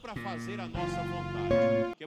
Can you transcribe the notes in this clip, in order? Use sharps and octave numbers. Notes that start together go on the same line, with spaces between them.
A#2
F#1 E3 F4
A2 C3 A#3 C#5